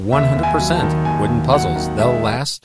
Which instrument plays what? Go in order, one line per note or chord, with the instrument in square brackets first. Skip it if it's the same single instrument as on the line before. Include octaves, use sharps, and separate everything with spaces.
[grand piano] D#2 E5
D#2
G#5
F#3
A5
D#3
D#2 G#5
D#2
F#3 F#5
D#3
G#3 E5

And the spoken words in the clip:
100% wooden puzzles. They'll last